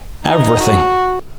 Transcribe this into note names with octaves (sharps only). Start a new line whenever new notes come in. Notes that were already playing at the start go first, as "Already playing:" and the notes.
D#4
F#4